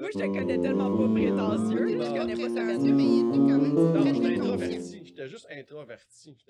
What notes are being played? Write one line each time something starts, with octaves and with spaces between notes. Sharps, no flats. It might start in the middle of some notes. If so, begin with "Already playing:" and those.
G2
F2
G2
A2
G2
A2
A#2
C#3
A#2
C#3
D3
E3
C#3
A#2
G2
F2